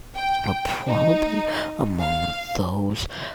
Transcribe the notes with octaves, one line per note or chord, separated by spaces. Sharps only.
G5
D#4
F5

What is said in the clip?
are probably among those